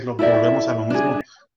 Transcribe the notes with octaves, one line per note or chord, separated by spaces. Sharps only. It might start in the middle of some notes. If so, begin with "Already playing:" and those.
E4 A4 D5 E5
D4 G#4